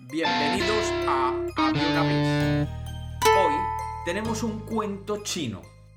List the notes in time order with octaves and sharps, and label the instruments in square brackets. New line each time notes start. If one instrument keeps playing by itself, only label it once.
[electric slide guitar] B3 F5 A5
F4 E5
D#4
D3 D4
[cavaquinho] A4 B5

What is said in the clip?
Bienvenidos a Había una vez. Hoy tenemos un cuento chino,